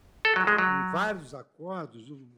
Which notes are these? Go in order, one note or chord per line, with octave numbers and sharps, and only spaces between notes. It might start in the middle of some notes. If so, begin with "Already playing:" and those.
A4
F#3
G#3
F#3